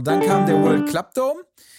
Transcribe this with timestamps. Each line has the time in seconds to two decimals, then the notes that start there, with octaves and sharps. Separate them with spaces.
0.09 D4 G4
0.21 A4
0.29 D3 G3 D4 G4
0.50 D4 G4
0.65 B3
0.70 D4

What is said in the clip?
Dann kam der World Club Dome.